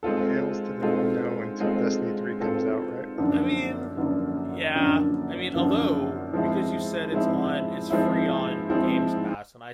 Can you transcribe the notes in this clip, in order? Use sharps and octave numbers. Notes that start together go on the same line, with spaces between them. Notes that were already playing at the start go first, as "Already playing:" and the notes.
G#3 C4 F4 A4
G#3 C4 F4 A4
G#3 C4 F4 A4
G#3 C4 F4 A4
F#2 D3 F3 A#3 D4
F#2 D3 F3 A#3 D4
F#2 D3 F3 A#3 D4
F#2 D3 F3 A#3 D4
F3 G#3 C4 E4
F3 G#3 C4 E4
F3 G#3 C4 E4
F3 G#3 C4 E4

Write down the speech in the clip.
hails to the no no until Destiny three comes out, right? I mean, yeah. I mean, although because you said it's on, it's free on Games Pass, and I